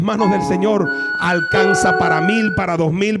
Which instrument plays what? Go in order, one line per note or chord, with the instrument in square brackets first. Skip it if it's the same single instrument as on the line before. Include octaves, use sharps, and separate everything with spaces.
[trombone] C#3 [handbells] D#4 G#5 B5
[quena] F#6
[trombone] F#4 [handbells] A4 C5 G5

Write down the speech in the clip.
manos del Señor, alcanza para mil, para dos mil,